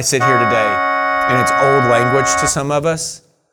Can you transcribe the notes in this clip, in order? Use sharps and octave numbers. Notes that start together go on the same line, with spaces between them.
C#4 D#5 F#5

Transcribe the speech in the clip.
sit here today, and it's old language to some of us,